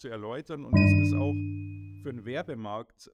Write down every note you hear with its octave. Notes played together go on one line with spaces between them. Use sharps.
G2 D#3 D4 D#7